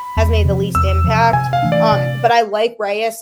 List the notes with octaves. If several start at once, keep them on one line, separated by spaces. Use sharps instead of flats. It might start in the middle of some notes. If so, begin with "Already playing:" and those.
Already playing: B5
E2
C3 F3
E2 E6
C3 F3
C3 G#5
F5
E3 A3 D4
D5
C3